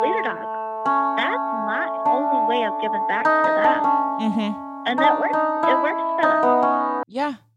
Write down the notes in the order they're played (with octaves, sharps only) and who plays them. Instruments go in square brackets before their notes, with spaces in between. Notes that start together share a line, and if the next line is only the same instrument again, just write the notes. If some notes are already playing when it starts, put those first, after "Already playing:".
Already playing: [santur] A3
C#4
D4
D#4
D#4
D4
C#4
D#4
D4
D#4
E4
D#4
B3
C#4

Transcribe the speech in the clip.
Leader Dogs, that's my only way of giving back to them, hmm and it works. It works for them. Yeah.